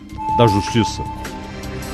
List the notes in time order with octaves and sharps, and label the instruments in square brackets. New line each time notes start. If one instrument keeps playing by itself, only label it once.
[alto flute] A5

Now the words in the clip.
da justiça.